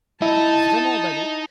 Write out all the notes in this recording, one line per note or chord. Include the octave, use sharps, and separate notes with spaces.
D#4 E4 D#5 A5